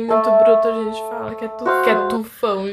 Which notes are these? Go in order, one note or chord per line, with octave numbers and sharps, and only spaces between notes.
A3 A5
F#4 C5 F5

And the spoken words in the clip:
muito bruto, a gente fala que é tufão. Que é tufão,